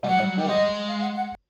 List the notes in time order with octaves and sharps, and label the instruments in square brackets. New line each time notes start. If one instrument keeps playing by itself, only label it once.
[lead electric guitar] G3
[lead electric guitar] F#3 [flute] F#5
[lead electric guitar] G3
F#3
G3
[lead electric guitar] G#3 [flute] D#5
[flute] F5
F#5
F#5